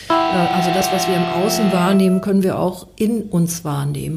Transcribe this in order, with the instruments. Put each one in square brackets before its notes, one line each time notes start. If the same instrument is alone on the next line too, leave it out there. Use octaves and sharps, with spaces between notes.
[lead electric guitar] F3 G4 [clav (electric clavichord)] E4 [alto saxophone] E5 [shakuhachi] F#5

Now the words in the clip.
also das, was wir im Außen wahrnehmen, können wir auch in uns wahrnehmen.